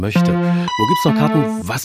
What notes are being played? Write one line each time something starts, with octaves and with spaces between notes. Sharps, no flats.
F3
B5
A3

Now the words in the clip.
möchte, wo gibt's noch Karten? Was